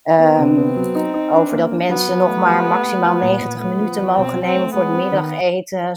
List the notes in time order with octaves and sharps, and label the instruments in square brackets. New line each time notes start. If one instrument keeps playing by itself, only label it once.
[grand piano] B3 [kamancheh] C4
[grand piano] C3
B3
F#3
D#4
D#4
D4
A#3
D4
[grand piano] F#3 [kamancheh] B3
[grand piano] F#3
A3
G4
A3
A3
F#3
A#2
A#2
[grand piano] A3 [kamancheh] B3
[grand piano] F3
F3
[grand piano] B2 [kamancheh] C4
[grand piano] F#3
[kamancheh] C4
[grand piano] A3
[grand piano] G#3 [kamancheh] B3
[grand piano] C4
D#3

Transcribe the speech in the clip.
over dat mensen nog maar maximaal 90 minuten mogen nemen voor het middageten.